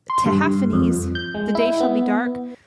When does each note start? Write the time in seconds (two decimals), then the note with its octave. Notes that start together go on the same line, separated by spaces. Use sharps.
0.10 C6
0.26 G2
0.73 F2
1.15 G6
1.34 G#3
1.55 E4
1.80 B3